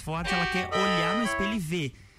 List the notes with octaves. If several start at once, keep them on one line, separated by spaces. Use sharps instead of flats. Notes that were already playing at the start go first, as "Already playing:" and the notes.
F#4 G4 G5
A4 D#5 G5 B5
E4 C#5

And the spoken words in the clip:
forte, ela quer olhar no espelho e ver